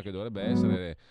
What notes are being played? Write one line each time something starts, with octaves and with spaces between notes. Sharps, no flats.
G#2 F#3 B3